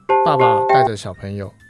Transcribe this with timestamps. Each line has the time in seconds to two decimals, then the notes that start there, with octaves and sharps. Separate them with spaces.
0.09 G4 C5 A5
0.40 G4 C5 A5
0.69 G4 E5 G5